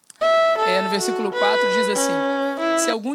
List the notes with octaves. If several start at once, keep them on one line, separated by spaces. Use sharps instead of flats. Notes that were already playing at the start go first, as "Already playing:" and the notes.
E5
A4
F#4
B4
C#4
E4